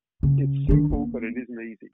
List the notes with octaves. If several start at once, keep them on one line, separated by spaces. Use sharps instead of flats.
C#3 C#4
D#3 D4
A#3 B3